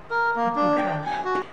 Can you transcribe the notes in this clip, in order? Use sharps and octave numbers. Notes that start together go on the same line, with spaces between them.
A#4
A#3
D4
G5
G#5
F#4